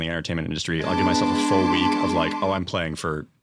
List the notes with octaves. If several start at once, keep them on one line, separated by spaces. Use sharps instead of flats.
G#3 B3 D4 A5 C6 D6 B6